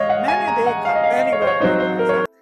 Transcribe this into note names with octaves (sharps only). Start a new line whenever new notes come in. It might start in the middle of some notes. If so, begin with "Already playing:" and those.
Already playing: G#3 C#5 D#5 F5
F#5
G#5
A#5
F#5
F5
D#5
F5
D#5
C#5
C5
C#5
F#3 C4 D#4 C5
C5
A#4
C#5